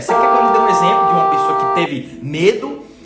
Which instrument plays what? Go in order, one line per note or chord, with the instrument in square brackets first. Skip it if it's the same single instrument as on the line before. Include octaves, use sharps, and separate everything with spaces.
[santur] A3 A#3 F5 [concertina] G4